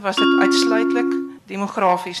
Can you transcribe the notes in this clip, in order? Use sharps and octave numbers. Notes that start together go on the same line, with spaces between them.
C#4 F4